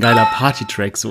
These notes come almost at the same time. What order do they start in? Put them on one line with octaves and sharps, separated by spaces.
F6 E6 A5 A#6